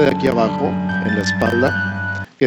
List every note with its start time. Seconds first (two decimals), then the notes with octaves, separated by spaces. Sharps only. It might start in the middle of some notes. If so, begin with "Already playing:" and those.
Already playing: F#2 D3 A5
0.12 D3
0.38 G3
0.63 F#2
0.89 G2 G6
1.09 A6
1.15 G2
1.27 A6
1.40 G2
1.46 G6
1.65 G2 F#6
1.92 G2